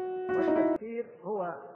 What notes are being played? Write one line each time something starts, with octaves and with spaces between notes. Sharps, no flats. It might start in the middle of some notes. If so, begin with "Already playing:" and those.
Already playing: F#4
F#4
E4
D#4
E4